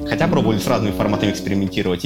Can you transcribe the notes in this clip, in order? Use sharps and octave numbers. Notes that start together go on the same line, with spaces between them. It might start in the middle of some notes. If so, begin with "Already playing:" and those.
Already playing: D3
G#3
A#2 F#3
G#2
F#2
F#2
D#4
F4
D#4
F2
F#2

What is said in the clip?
Хотя пробовали с разными форматами экспериментировать.